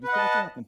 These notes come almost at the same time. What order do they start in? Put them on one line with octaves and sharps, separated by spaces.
B4 F#5 D#5 A5